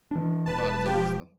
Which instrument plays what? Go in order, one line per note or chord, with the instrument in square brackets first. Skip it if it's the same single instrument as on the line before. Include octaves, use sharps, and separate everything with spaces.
[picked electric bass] E3 D4
[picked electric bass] E1 [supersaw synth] B4 A5
[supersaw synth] F3 G4